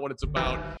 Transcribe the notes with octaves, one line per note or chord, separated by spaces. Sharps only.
D3
E3
D#3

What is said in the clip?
what it's about